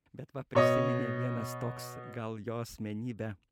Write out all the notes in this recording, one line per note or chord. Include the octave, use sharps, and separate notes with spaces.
B2 C#5 D#5